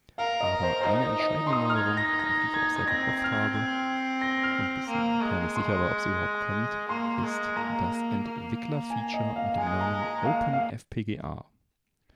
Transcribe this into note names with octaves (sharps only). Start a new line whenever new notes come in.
A#4 F5
D#5
C5
C5
D#4 D#5
D#5
C6
D#6
F6
G#6
A#6
A#6
G#6
G#6
C4 A#6
G#6
F6
G#6
G#6
A#6
F6
A#3
G#3
C6
A#3 C6
G#3
A#3 A#5
A#3
G#5
D#5
F5
G#3 G#5
A#5
A#5
A#3 F5
F5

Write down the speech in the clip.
Aber eine entscheidende Neuerung, auf die ich auch sehr gehofft habe und bisher nicht sicher war, ob sie überhaupt kommt, ist das Entwickler-Feature mit dem Namen OpenFPGA.